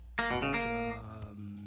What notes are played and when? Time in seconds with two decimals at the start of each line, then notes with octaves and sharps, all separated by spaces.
0.19 A#3
0.31 B2
0.42 C#3
0.54 A#3